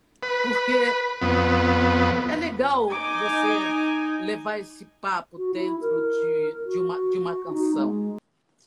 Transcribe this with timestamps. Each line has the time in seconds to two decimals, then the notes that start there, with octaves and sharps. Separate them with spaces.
0.23 B4
1.22 F2 B3
2.91 D#4 G#5 D6
5.38 F#4
5.54 E4
5.81 A#4
6.65 F#4
7.53 D#4
7.76 G#3